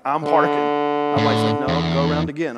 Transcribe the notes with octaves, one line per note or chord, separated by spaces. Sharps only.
D3
A2
E2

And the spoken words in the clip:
I'm parking. My wife's like, no, go around again.